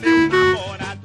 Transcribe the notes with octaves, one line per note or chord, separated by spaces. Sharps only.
E4
F#4